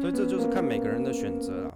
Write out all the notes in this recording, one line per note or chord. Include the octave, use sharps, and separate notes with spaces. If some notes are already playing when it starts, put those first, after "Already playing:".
Already playing: C#4
B3
A#3